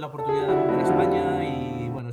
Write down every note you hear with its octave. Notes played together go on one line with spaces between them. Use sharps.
A4
G#4
G4
D3 E4 F#4
F3 A3 C4 D#4 E4 F#4
F#4
D3 F4 G4